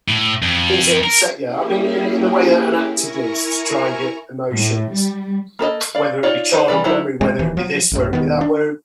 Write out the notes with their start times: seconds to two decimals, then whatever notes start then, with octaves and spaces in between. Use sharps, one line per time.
0.08 A2
0.42 F2
1.04 A#4
1.39 A#3 C#4 E4 G4 G#4
2.93 E4 A#4 G#5 A#5 C#6
4.52 A2
4.90 G3
5.59 A#3 A4 B4 D#5
5.95 D5 F5
6.23 D#4 F4 C#5 D5
6.53 D#4 B4 C5
6.68 E3 G3 F4 B4 D5
6.84 F#3 D#4 E4 C5
7.21 A2 G#3 C4
7.39 D1 D#2 E3
7.57 F3 F#3
7.91 A#1 F#2 A2
8.13 E1 C#2 D#3 B3
8.41 D4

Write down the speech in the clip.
things that upset you. I mean, in, in the way that an actor does to try and get emotions, whether it be childhood memory, whether it be this, whether it be that, whether it